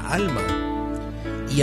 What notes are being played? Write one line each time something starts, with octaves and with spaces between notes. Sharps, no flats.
E4
E4
A4
D4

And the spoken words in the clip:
alma. Y